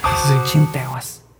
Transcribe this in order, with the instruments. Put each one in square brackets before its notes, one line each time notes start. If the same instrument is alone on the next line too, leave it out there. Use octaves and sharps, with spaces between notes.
[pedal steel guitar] F#4 C5 A5 D6 D#6